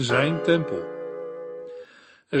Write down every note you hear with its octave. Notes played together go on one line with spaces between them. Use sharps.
D3 F3 B3 G#4 B4 D5 F#6 F7